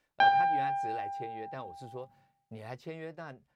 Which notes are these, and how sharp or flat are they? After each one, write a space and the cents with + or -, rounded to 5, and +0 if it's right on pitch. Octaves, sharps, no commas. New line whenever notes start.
G5 +25